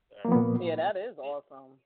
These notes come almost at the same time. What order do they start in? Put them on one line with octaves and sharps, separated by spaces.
A#3 F3 B3 A#2